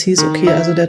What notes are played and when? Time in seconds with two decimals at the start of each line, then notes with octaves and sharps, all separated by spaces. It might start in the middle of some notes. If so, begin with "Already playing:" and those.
0.18 D#3
0.47 E4